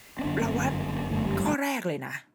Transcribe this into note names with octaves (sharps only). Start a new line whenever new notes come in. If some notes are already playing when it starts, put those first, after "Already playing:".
C4
G1 F#2 D3 D4
C4
G1 F#2 D3 A#3
G1 F#2 D3
G1 F#2 D3 A3
G3
A2